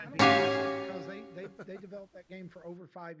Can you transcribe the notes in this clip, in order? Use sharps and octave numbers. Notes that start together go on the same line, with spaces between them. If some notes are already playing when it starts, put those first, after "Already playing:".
C#4 F#4 G4 F5 G#5